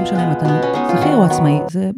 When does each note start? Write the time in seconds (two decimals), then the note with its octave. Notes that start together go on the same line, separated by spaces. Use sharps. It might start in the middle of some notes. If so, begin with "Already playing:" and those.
Already playing: B2 F4
0.15 G#3 B3
0.45 B2 B3
0.62 C#4
0.73 G#3 B3 D#4
0.89 F4
1.02 D#3 F#4
1.30 F#3 B3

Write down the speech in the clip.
משנה אם אתה שכיר או עצמאי, זה